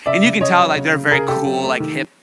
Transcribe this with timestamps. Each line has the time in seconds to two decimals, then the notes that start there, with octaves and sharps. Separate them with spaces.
0.06 C#3 D5 E5
0.24 C#3
0.41 C#3 C#5 D#5
0.59 F#3
0.76 C#3
0.93 C#3
1.11 C#3 G#4 A#4
1.28 C#3 G4 A4
1.45 F#3
1.64 A3
1.80 D#3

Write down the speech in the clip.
And you can tell, like, they're very cool, like, hip,